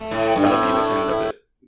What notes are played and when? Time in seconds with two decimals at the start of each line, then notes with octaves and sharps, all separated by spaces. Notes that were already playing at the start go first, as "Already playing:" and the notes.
Already playing: A3
0.11 A2
0.36 G2
0.44 A2 B3
0.61 C4
0.78 D4
0.95 D4
1.12 E4